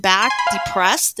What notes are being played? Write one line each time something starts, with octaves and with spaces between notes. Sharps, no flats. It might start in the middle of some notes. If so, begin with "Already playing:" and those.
C6
G#5
B5
F5